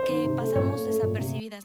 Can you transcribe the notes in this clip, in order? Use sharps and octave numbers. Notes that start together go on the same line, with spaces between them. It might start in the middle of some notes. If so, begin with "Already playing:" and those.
Already playing: C5
D#3
C3
A3
A#2 C#5
A3
A3
A#2
C3